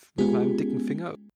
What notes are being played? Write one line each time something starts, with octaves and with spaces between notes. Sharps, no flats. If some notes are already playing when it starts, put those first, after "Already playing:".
G#3 B3 C#4 F4 G4 G#4